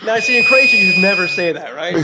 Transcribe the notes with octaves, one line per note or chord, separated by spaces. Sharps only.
D#7